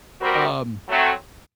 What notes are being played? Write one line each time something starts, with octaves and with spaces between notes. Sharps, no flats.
G3 C4 F#4 A#4
F#3 A3 C4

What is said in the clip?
um,